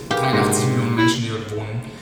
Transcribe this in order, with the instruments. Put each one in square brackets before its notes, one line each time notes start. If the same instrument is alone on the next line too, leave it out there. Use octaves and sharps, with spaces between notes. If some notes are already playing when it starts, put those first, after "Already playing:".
[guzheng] G4 [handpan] G#4 A#4 B4 [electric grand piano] F5 G5
[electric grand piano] G#2 C6 A#6 [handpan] A#3 D4 F#4
[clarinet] E4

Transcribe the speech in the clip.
83 Millionen Menschen, die dort wohnen